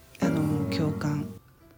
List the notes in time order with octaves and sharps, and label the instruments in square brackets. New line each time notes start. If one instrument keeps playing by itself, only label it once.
[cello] F#2 A2 [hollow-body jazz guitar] G3 A#3 [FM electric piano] C#4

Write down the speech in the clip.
あの共感。